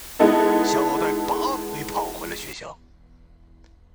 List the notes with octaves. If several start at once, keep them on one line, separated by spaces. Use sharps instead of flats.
G#3 B3 D#4 E4 A4 D#5